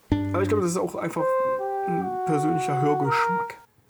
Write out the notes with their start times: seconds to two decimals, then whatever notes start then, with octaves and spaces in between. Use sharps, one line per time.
0.12 G2 D4
1.19 C5
1.60 G4
2.03 F#4
3.04 A#4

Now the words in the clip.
aber ich glaube, das ist auch einfach ein persönlicher Hörgeschmack.